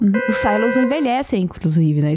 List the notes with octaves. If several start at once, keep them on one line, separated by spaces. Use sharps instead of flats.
B4 C5